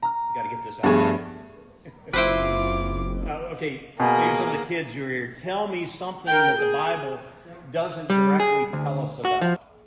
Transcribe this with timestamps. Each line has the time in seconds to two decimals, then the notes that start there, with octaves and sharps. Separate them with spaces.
0.02 A#5 F6
0.83 G2 F3 A3 B3 D4 G#4
2.13 F#1 C4 E4 F4 B4 C5 G5 D6
4.00 B2 A#3 G#4 G#5
6.27 A#4 G5
6.56 G#4
8.10 G3
8.40 G#4
8.73 D2
9.25 F#4
9.41 F3